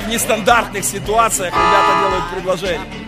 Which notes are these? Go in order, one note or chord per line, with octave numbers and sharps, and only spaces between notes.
E4 G#4 A5 B5 D6 F6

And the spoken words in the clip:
в нестандартных ситуациях ребята делают предложение.